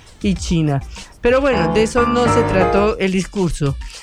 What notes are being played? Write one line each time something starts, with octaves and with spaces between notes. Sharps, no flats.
D2 E3
D2 D6
G#1 D4 A#4 E6
D#3 F4 G#4 D#6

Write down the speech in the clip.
y China. Pero bueno, de eso no se trató el discurso.